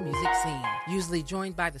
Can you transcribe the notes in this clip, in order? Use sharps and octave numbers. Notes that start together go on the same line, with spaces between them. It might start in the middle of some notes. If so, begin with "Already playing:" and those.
Already playing: F4 A#4 C#5 G#5
C6
F#5 A#5
G#5 C6